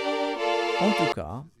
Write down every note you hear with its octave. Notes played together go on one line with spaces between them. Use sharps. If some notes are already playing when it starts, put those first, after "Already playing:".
Already playing: D4 G4 A#4 D5
A#3 F4 A4 D5 F5